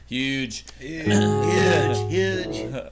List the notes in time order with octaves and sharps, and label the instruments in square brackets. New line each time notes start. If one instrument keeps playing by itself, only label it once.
[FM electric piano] G#2 [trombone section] F#4 G#4
[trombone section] B1 A2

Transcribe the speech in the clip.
Huge. huge, huge.